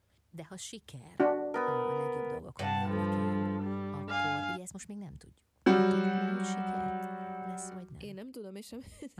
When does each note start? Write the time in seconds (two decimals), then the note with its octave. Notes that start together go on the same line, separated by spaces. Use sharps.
1.20 D4 F#4
1.54 B3 A#4
2.59 G2 F#5 A5
2.89 F3 A4
3.62 G3
4.09 F5 G#5
5.66 F#3 G3 F#4